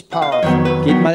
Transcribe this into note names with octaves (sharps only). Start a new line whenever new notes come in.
F#5
F5
D#5
F2 D#3 F#3 B3 C#5
B4
D#3 F#3 B3